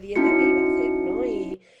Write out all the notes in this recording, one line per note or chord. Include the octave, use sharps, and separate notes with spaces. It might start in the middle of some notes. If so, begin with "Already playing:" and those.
C#4 D#4 E4 F#4 C#7